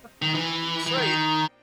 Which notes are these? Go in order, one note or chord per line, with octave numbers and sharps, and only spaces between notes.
D#3
E3
E3
D#3